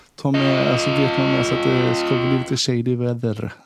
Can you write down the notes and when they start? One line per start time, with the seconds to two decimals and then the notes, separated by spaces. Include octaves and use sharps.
0.34 F4 D#5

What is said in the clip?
Ta med, alltså vet man med sig att det ska bli lite shady weather.